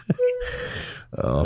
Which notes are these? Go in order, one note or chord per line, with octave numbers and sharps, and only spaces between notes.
B4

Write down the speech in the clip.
oh.